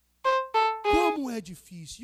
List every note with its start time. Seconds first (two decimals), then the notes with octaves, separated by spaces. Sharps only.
0.25 C5
0.55 A4
0.85 G#4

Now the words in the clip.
Como é difícil.